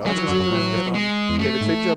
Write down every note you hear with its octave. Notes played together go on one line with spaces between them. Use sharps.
F#3 G#3
E3
F#2
F#2
A2
G#3
E2
F#2 A3
G#2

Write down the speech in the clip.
Martin også et makkerpar efterhånden. David Fincher og